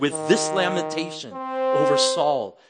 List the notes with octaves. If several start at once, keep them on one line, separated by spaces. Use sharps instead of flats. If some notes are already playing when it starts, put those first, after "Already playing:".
D#3
C4 C5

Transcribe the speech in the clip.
with this lamentation over Saul